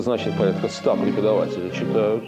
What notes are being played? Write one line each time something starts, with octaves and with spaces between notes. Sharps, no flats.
G2 E3 G3 E5 G5
C#5 F5
C3 G3 A#3 C#4 A#4 C#5
G#4 C5
C3 E3 G3 C4 G4 A#4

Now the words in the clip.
значит, порядка 100 преподавателей читают